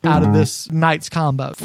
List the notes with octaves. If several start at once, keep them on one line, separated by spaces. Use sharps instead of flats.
E3
F2
G#2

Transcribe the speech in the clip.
out of this night's combo.